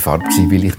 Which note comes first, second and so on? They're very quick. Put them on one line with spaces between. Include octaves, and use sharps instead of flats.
C#4 A3 D4